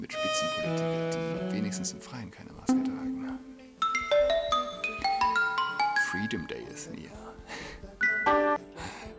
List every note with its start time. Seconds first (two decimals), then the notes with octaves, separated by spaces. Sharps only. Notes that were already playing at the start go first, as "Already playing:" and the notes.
0.14 D#5
0.68 E3
1.37 F#3
2.69 C4
3.82 E6
3.95 C7
4.11 D5
4.30 E5
4.52 D#6
4.84 D#7
5.04 G5
5.21 B5
5.36 F6
5.58 C6
5.80 G#5
5.96 G#6
8.01 F#6 B6
8.26 D4 G4 A5